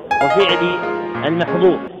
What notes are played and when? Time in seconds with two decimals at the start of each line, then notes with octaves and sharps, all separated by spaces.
0.11 G#5
0.21 F5
0.30 D#5
0.40 C#5
0.49 F3 A#4
0.82 G#3 F4
1.15 A#2
1.47 G#3 C#4